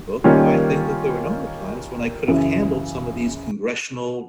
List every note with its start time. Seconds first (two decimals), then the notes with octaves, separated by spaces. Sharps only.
0.24 D#3 G3 A#3 C#4 F4
2.28 F#2 C#3 E3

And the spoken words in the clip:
book that I think that there were a number of times when I could have handled some of these congressional